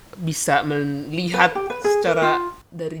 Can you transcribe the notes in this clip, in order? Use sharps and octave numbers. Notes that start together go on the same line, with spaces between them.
B4
G4
B4
G#4
A#4
F4